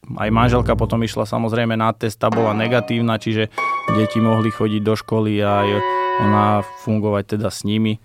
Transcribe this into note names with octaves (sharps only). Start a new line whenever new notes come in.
A#1 G2
C#3 F#3
D#5
C#6
D5
F#4 C#5 B5